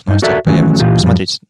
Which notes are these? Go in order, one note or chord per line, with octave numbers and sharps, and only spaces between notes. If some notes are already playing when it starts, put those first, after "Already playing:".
G2 D#4
F#4 A4 A#4 D5 E5
D#3 E3 F#3 A3 C#4
A#2 E3 F4 G4
F#2 F3 G3